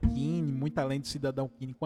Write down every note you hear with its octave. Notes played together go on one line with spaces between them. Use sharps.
A#3 D#4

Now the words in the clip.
Kine, muito além do Cidadão Kine, com